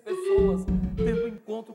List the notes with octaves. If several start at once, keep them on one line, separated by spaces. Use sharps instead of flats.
F#4
G4
F#3
F#3
F#3
F3 A4
A#4